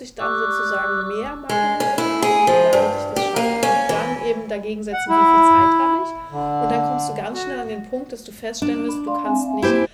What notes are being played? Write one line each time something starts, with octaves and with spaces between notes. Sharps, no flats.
G4 D5 C#6 D6 E6 F#6
G#3
C#4
E4
G#4
F3
G2
G4
A#3
C#4
E3
F#5
E4
D3
F#4
D4
B5
D5 F5 C6
C4 E5 G#5
A#3 E4 G4 C5 B5